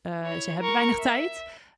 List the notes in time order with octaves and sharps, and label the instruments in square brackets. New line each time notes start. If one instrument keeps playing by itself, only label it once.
[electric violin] E4 C#5
A#4 C#6
E5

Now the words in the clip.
Eh, ze hebben weinig tijd.